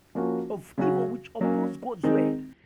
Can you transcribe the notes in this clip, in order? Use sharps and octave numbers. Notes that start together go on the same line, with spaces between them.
F3 A#3 C#4 F#4
C#3 F#3 C#4 F#4
F#3 A#3 C#4
D#3 G#3 C4 D#4